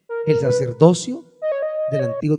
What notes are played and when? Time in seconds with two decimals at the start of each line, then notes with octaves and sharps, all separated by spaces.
0.09 A#4
0.26 A#4
0.44 B4
1.42 D#5
1.52 C#5
1.62 D#5
1.92 D#5
1.99 C#5